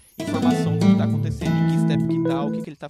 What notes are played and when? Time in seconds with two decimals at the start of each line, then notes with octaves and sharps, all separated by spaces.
0.20 E4
0.27 D4
0.34 C4
0.42 B3
0.50 E3 A3
0.66 A2
0.81 G3 A3
0.98 A2
1.13 D3
1.30 D2
1.41 F3
1.45 E3 A3
1.62 C4
1.77 A3
1.94 B2
2.09 E4
2.25 B4
2.42 A3